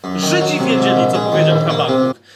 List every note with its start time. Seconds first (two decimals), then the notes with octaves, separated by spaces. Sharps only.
0.04 F#2
0.22 D#3
0.41 F#3
0.59 C3
0.78 G#2
0.96 A#1
1.14 G#3
1.32 D#2
1.50 A#1
1.70 A#3
1.88 C3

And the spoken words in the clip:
Żydzi wiedzieli, co powiedział Habakuk.